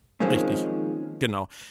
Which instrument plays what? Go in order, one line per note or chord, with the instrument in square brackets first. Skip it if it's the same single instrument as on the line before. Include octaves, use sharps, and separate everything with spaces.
[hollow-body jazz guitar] D#3 F3 G#3 A#3 C4 C#4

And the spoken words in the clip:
Richtig. Genau.